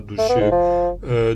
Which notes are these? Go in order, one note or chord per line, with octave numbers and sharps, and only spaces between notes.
A3
B3
G#2
F3